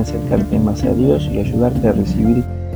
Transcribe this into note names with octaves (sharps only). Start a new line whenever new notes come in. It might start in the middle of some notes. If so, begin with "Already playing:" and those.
C#2 C3
G3 A3
F#1 F#2 C#3 G#3 A#3
E1 E2 B2 B3 C#4
F#1 F#2 D3
G1 F2 C3
E1 D2 C#3 A#3 C4
A3 B3
G3 A3
F#1 E2 C#3 F3 G3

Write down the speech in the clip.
acercarte más a Dios y ayudarte a recibir